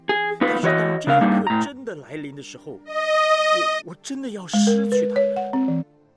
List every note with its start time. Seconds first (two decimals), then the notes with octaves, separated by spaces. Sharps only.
0.09 G#4
0.41 B3 D#4 F4 B4
0.63 E3 F#4 C#5 D#5
1.07 C#3 D4 A#4 F5
1.21 G3 A#3 D4 D#4 G#4
1.47 A2 A#5
2.85 D#5
4.54 G#3
4.67 A#4
4.92 B4
5.16 C#5
5.36 F#5
5.53 C4
5.68 E3